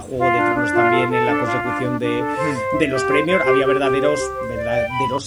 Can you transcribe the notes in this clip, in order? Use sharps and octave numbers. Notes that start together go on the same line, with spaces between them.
F4
D4
D4
F4
A4
A4
D4
F4
D4
D4
D4
A4
C5
C5
E5
G4
C5
C5
G4
G4
G4
C5
G4
C5
D5
G5
B5